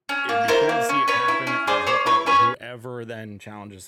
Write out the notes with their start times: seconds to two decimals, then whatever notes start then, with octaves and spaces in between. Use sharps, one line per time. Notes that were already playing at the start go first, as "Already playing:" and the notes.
0.09 C#4
0.29 A#3
0.48 E4 A#4 C5
0.69 A#3
0.89 C#4
1.08 C#4 B4 C#5
1.28 E4
1.47 C#4
1.67 G#4 C5 D5
1.87 C#4 C5 D5
2.06 E4 B4 C#5
2.26 C#4 B4 C#5